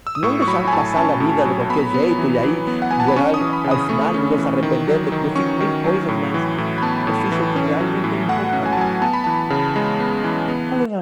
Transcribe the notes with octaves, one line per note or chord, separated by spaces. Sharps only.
E6
D#6
A2 C#6
C#6
F#3 B5
G#5
A2 A5
C#4 A5
A2
F#3
B3 B5
B3
E3
E3
B3
F#5
B3 G#5
A5
B5
C#4 C#6
D#6
E3
B5
C#3
D#6
A3 C#6
C#4
E3
D#3
F#3
D#3
C#4 C#6
D#3
F#3
A2
E3
A2
B5
B3 A5
A2
E3
C#4
F#3
A2
A3 F#5
C#4
G#5
A5
F#3 G#5
B3 A5
B5
E3 A5
C#3
G#3
B3
E3
B3